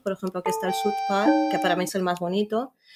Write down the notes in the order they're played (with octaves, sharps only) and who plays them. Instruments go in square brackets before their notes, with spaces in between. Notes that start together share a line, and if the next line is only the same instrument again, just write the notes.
[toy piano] A4 A5
[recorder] G5
[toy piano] D#4 C#5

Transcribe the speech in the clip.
Por ejemplo, aquí está el Sud Park, que para mí es el más bonito